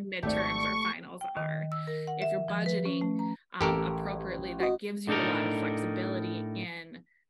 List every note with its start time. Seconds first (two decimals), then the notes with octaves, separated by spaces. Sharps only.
0.22 G#1 A3 G4 D5 C#6
1.21 G5
1.37 D#3
1.72 E6
1.87 A#4
2.07 F#5
2.22 E5
2.48 F3
2.66 B4
2.85 C#4
3.01 A3
3.19 A#5
3.61 A1 G4 A4 A#4
4.60 F#4 D#5
5.07 A2 D4 D#4 A4 A#4